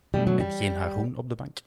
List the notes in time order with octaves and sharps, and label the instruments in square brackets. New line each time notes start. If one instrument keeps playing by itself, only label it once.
[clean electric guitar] B1 B2 A3 D4 [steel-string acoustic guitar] G3
[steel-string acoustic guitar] F#3
G3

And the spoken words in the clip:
en geen Haroon op de bank.